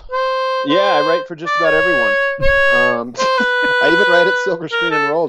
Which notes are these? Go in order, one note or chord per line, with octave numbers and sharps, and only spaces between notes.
C5
C5
D5
C#5
C#5
C5
B4
A#4
A4